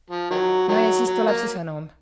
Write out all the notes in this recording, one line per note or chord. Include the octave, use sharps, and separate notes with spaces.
F3
D#3 F#3
D#3 F#3
F#3
A#3